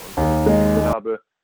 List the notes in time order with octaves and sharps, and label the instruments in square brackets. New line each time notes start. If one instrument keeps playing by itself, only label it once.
[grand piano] D#2
G#3
G#3